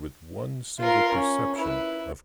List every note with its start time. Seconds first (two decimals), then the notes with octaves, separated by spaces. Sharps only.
0.80 F4 A#4
1.13 C#4
1.56 E4 B4